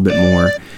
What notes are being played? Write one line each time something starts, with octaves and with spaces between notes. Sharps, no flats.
D5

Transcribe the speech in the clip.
bit more,